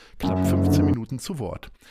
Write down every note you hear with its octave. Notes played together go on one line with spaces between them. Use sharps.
F#2
F#1
D3